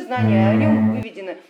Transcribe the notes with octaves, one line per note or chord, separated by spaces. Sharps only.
A2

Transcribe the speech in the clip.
знания о нем выведены